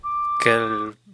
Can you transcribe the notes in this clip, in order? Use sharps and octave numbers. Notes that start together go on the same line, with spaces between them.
D6